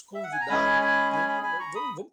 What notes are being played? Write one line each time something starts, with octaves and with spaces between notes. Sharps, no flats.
E5
F#5
G#5
A#5
G#3 C#4 G#4 G#5 B5
G#5 B5
G#5 B5
G#5 B5
G#5 B5
A#5 C#6
B5 D#6